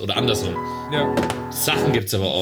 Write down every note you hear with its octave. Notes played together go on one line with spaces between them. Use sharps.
E2 B2 G#3 C#4
B5
E2 B2 G#3 C#4 A5
E2 B2 G#3 C#4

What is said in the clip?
Oder andersrum. ja. Sachen gibt's aber auch.